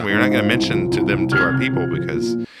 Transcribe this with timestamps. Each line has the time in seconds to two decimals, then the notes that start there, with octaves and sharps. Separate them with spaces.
0.10 G#2
0.30 F4
0.51 C2
0.71 F3
0.92 C2
1.12 C2
1.32 C3 F6 G#6
1.52 C3
1.73 F3
1.93 F3
2.14 A#2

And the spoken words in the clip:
Yeah. We're not going to mention to them to our people because